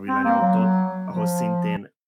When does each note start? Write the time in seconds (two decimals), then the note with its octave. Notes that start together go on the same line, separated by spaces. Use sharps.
0.08 C4
0.25 A#3
0.41 F#3
1.08 F3